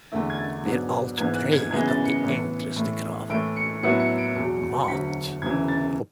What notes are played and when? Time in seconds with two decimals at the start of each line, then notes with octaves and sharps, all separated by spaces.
0.12 E2 D3 A3 E4
0.30 G#6
0.38 A6
0.65 G#2 F#3 B3 D4
1.18 G#2 E3 B3 G#6
1.35 F#6
1.54 G#6
1.71 F#2 C#3 E3 G#3 B3 G#6
1.88 A6
2.05 C#7
2.23 A2 E3 B3
2.76 A2 E3 A3
3.29 A2 E3 A3 D7
3.56 C#7
3.83 A2 F#3 B3 E4 C#7
4.00 C#7
4.18 D7
4.35 E2 B2 F#3 C#7
4.83 C#7
4.88 E1 D2 D3 F#3 B6
5.42 E1 D2 C#3 E3 G#6
5.68 A6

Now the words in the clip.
blir alt preget av de enkleste krav. Mat og